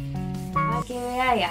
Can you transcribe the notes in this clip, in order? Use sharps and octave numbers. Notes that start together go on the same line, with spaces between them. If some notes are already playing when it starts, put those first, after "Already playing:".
Already playing: C#3
F#3
D#3 C#5